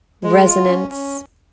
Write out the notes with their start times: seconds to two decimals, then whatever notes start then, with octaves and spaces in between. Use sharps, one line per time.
0.23 G#3
0.45 F4
0.68 C#4
0.91 C#4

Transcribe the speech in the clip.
resonance,